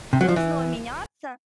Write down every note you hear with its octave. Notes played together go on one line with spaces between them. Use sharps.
C3
F#3
F3
E3